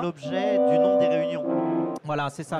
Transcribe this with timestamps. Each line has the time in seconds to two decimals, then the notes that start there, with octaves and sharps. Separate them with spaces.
0.25 B3 C4 D5
1.44 D3 D#3 F3 C4 C#4 E4